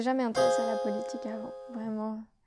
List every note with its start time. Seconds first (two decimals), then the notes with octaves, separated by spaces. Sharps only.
0.35 G#4 C5 F5